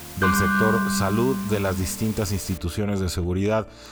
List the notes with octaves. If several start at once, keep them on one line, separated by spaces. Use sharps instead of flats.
G3 C6 D6 F#6 G6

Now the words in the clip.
del sector salud de las distintas instituciones de seguridad